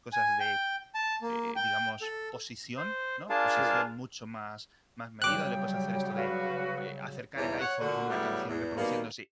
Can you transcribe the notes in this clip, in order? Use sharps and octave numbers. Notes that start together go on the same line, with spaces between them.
G#5
G5
A5
A#3
G5
A4
C5
D4 F4 G#4 A#4 F5 A5
C#3 F#3 G3 G5 D6 F#6
F#4 B4 F5
E2 G#2 C#3 E3 G3 C#4
C#5 F#5
A#2 D3 F#4
A2 C#3 F#3 G3 A3 B3
E2
B2 D#3 G3 A#3